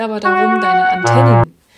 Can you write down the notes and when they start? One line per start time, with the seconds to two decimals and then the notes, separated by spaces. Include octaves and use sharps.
0.25 F#4
0.64 F#5
1.03 A#2